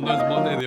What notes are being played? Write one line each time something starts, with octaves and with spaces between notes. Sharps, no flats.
D#2
F5
D#5
D#3 F#3 F5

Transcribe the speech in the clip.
no es mole de